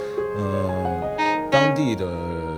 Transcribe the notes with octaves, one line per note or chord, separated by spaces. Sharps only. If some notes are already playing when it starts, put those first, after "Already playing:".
Already playing: G#4
G#4
C#5
G#5
F#5
D#5
D#4
C#4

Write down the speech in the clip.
嗯，当地的。